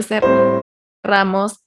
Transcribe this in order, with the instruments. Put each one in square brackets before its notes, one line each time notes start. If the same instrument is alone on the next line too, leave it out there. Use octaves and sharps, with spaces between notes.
[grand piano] A2 G3 C4 C5